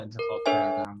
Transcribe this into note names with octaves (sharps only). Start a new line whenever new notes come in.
A#4
D4 A4 B4 C#5 E5 G#5